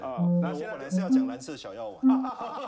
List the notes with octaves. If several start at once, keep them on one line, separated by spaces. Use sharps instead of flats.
F3
F#3
C4
C4